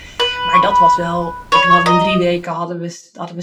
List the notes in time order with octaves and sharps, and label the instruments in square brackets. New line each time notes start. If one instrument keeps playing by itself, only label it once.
[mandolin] B4
[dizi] C#6
B5
[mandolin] C#5 [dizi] B5
[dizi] C#6
[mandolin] D#5 [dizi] A#5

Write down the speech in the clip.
maar dat was wel, en toen hadden we in drie weken hadden we, hadden we